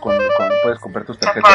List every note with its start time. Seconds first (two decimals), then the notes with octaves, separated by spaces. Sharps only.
0.09 D5
0.19 C5
0.29 D5
0.39 E5
0.50 D5